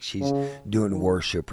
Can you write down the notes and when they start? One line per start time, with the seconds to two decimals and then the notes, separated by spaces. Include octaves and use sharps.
0.21 C#3
0.90 D#3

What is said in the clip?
she's doing worship